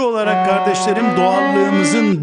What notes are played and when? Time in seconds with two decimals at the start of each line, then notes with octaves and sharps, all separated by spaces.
0.24 F#3
0.97 B3
1.32 C#4
1.70 D4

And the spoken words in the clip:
olarak kardeşlerim doğallığımızın